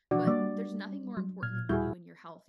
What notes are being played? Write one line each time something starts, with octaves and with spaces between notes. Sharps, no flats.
B2 E3 F3 D4 F#4 D5
G3 A#3 D5
F#3
A#2 F6 G#6
D#2 G3 E4 F#4 G#4 G6